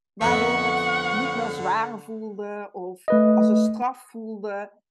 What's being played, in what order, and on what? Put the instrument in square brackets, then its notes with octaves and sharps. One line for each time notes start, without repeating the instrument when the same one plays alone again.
[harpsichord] F2 B3 E5 [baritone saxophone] D3 [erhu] F#5 [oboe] C#6
[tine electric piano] A3 B4 D#5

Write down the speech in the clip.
Waardoor het niet meer zwaar voelde of als een straf voelde.